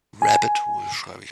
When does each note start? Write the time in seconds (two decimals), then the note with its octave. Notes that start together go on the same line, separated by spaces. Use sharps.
0.22 G#5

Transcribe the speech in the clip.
Rabbit Hole, schreibe ich.